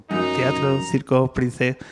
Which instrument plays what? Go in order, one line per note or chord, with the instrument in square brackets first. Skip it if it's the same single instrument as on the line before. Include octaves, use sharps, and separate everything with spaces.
[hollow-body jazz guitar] F#2 [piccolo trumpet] D#4 [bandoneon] A#5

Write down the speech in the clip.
Teatro, Circo, Prince,